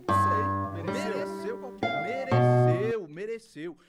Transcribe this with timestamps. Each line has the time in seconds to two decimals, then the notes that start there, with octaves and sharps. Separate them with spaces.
0.09 G2
0.88 G3
1.83 F5
2.31 B2